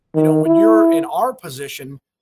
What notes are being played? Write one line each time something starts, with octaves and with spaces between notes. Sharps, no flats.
D#3
E4